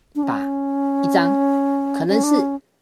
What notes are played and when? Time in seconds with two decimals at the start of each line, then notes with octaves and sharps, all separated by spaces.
0.16 D4
0.23 C#4
2.09 C#4
2.24 D4
2.39 C#4